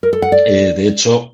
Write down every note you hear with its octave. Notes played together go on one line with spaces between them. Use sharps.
A#4
A4
F#5
D5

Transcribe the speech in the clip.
Eh, de hecho,